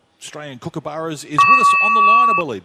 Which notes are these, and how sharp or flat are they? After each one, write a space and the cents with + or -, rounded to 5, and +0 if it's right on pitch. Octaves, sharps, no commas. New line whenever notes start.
C#6 +45